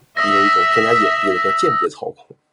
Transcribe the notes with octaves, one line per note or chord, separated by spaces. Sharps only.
E5 D#6 E6 A#6